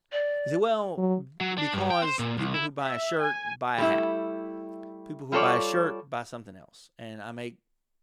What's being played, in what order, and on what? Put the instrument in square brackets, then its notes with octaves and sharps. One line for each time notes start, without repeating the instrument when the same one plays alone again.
[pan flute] D5
[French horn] F#3
[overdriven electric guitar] F#3
D4
G2
G5
C5
A#2
C2
E4
[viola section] E5
G#5
[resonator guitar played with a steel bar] G3 A3 E4
G3 F4 A4 C#5 D5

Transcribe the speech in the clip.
You say, well, because people who buy a shirt buy a hat. People who buy a shirt buy something else, and I make,